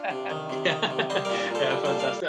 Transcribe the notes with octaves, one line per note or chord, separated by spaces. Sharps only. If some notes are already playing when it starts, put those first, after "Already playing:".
Already playing: D4 F4
C3
D#3
C3
D#3
C3
G3 C5 D#5
A#2 A#4 D5
A#2 A4 C5
G3
A#2 A4 C5
D5 F5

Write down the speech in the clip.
yeah, yeah, fantastic.